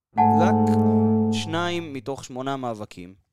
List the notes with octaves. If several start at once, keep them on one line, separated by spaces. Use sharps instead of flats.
G#2 A3 F#5 G#5 A5